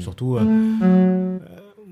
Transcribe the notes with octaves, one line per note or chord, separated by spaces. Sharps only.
A3
F#3